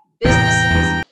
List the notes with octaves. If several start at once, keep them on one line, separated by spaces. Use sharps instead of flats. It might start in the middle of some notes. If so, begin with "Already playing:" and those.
E2 A2 C3 G5 A#5
E2 G2